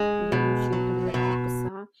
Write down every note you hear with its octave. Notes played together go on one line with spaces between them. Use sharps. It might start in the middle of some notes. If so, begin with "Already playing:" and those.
Already playing: G#3
B2
F#3
B2